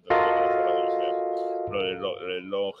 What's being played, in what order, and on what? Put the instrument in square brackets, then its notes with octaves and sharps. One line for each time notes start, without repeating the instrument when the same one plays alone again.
[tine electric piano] F4 F#4 A4 A#4 D#5 F5